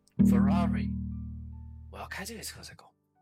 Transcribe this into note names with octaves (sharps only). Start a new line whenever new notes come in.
D#1 G3 A#3